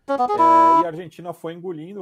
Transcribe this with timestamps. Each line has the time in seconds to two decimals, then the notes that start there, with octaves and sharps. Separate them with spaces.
0.09 C#4
0.19 B3
0.28 G#4
0.38 E4